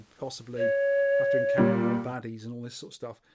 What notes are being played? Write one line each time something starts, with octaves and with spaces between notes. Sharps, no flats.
C#5
A#2 G3